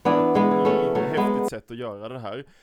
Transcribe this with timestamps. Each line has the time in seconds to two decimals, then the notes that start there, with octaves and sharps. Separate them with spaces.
0.05 E3 B3 D4
0.35 G#3 B3
0.51 E3
0.65 A3 C#4
0.95 F#3 A3
1.17 G#3 B3